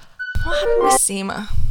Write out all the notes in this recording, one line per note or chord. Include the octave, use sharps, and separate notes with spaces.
F#6
D5
A#4
C4 G4 C6